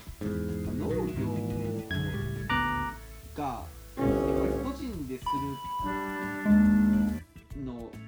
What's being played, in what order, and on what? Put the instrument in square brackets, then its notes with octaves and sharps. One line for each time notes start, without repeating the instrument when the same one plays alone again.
[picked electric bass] E2 G#2
A#1 D#3 F#3
G#2 D#3 E3
[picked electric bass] F#2 D3 [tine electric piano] G#6
[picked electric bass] C#2 A2 G3
[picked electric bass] D#1 D2 B3 [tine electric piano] A#5 D6 F#6
[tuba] G1 [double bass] C2 C#4
[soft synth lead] B5
[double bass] G3 [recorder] D4
[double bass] D#2 [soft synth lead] G#3